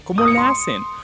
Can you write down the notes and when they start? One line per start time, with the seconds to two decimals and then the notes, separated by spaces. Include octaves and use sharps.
0.18 D#6
0.28 C#7
0.38 C6